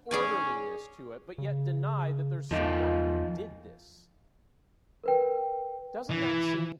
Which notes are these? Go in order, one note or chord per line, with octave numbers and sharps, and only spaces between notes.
C#4 G#4 D5 G#5
C#3
E2 F3 D#4 F4
A#4 B4 G5
E3